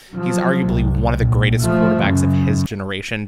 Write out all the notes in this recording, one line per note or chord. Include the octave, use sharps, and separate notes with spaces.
F3 F#3
C2
A#1
F3 A3
F#2 C#3